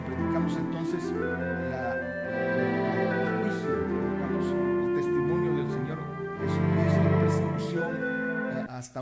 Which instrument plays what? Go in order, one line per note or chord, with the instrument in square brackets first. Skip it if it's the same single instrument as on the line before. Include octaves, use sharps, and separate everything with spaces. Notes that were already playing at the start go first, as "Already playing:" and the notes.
Already playing: [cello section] F2 C3 E3 A3 C4
[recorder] E4
D4
E4
[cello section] F2 C3 F3 B3 [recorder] F4
[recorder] G4
A4
B4
C5
C5
C5
D5
[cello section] A2 F3 B3 E4 G4 [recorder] C5
[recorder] D5
C5
B4
A4
G4
[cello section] E2 C3 G3 D4 [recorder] A4
[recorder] G4
F4
G4
F4
[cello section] F2 D3 A3
[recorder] G4
[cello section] G2 D3 F3 A3 E4
[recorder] G4
A4
[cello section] E3 A3 C4 [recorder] B4
[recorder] C5
B4
C5